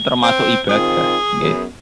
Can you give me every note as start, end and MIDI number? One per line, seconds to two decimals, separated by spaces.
0.23 0.60 60
0.69 1.17 51
0.69 1.17 60
0.69 1.17 65
0.69 1.63 68
1.40 1.65 42
1.40 1.65 59